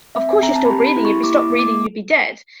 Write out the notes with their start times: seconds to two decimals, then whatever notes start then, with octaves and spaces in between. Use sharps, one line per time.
0.15 C4 E5
0.29 G#5
0.42 C4 A#5
0.55 A5
0.65 B5
0.70 G4 A#5
0.87 B5
0.96 E4
1.05 C#6
1.23 A#3 D6
1.41 D6
1.50 A#3
1.59 D6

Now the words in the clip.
of course, you're still breathing. If you stop breathing, you'd be dead.